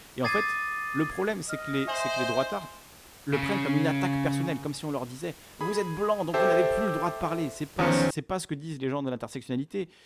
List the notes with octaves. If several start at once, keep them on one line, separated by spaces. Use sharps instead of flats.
D6 D#6 G#6 A6 C7 D#7
D#5 F6
C5 E5 G#5 F#7
C#3
G#4 B5
G4 A4 C5 E5 G5 A5
E2 D#3 F3 C#4 C5 C#7